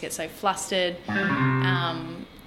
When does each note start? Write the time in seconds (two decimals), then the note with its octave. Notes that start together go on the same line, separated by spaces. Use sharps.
1.08 G#2
1.15 G3
1.23 F3
1.30 C#3
1.37 C3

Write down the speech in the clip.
get so flustered. Um,